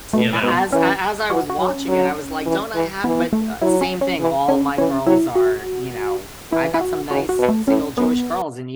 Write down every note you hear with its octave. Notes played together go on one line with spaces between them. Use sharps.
B2 A3
B2 B3
E3 C#4
E3 F#4
F#4
F#3
C#4
F#3
E3
E3
E3 B3
A3
F#3 E4
C#4
C#4
E3
C#3 C#4
E3 C#4
F#3 E4
F#4
E3 E4
E4
F#4
C#3 F#4
F#4
B2
A3
A2 C#4
F#2 B3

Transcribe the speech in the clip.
You know, as as I was watching it, I was like, don't I have? But uh, same thing. All my girls are, you know, I got some nice single Jewish girls in New